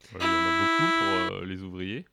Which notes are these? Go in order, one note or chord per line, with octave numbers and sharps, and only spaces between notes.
E4